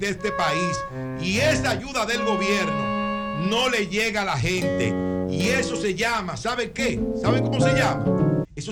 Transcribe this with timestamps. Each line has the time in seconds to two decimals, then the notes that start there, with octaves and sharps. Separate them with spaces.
0.22 C#5
0.91 C3
1.30 G2 C3
2.11 G#3 C#5
4.57 F#2 C#4 G#4
5.40 E3 C#4
6.79 A#3
6.97 A3 C4
7.26 A#2 C#4 D#4 F4 G#4
7.59 D3 C4 C#4 C5 F5
8.06 F#3 C#4 A4 C#5
8.19 D3 E3 D#4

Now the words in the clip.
de este país. Y esa ayuda del gobierno no le llega a la gente. Y eso se llama, ¿saben qué? ¿Saben cómo se llama? Eso